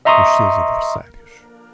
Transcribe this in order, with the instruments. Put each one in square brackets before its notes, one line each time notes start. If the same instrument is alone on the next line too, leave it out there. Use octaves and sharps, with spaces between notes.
[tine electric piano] D#5 E5 A#5 C6 C#6 D#6